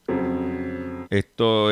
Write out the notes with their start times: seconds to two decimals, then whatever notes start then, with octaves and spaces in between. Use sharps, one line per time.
0.08 F2 C#3 F#3 C4